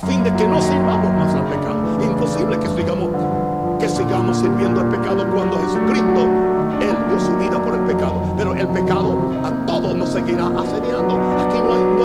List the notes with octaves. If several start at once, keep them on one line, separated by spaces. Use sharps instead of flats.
F#2
A#3
F#3
D#3
F#2
A#3
F#3
D#3
C#3
D4
A3
E3
C#3
D4
A3
E3
G2
G2
F3
D3
G2
G2
F3
D3
A#2
A#2
A#3
G3
A#2
A#2
A#3
G3
F#3
F#4
D4
A3
F#3
F#4
D4
A3
D#3
D4
A#3
F#3
D#3
D4
A#3
F#3
F2
F#3
D#3
C3
F2
F#3
D#3
C3
C3
D#4
A#3
F3
C3
D#4
A#3
F3
B2
D4
B3
F#3
B2
D4
B3
F#3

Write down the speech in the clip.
fin de que no sirvamos más al pecado. Imposible que sigamos, que sigamos sirviendo al pecado cuando Jesucristo, Él dio su vida por el pecado. Pero el pecado a todos nos seguirá asediando. Aquí no hay, no